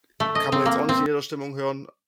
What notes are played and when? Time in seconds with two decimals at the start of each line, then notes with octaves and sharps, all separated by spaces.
0.20 A3
0.35 D#5
0.52 C4
0.66 A#3
0.89 C4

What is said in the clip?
kann man jetzt auch nicht in jeder Stimmung hören,